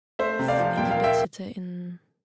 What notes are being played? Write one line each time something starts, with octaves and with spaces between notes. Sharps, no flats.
A3 C5 E5
C3
D5 F5
F3
A#2 G5
F5
A#3
E5 G5